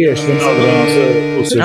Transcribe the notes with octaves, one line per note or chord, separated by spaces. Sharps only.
D3 D#4 A#4